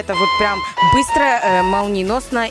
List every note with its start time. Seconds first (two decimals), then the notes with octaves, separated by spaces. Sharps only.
0.13 C6
0.77 B5
1.10 A#5
1.42 A#5